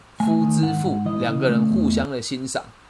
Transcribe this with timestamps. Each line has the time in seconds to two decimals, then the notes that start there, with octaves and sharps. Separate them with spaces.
0.20 A3 G#5
0.41 D#3
0.62 G#2 F#5
0.84 G#2
1.05 E3 D#5
1.28 C#3
1.49 A3
1.71 E2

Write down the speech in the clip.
夫之妇两个人互相的欣赏，